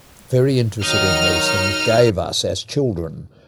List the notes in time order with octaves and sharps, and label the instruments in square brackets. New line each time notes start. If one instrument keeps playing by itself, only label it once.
[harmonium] D#3 F#3 [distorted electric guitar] D#4 D#5 [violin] F6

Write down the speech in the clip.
very interested in these things, gave us as children